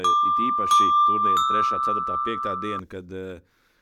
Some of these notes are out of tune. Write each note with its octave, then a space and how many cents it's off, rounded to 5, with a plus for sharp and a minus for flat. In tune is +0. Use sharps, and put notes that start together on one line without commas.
D6 +20
D6 +15
E6 -5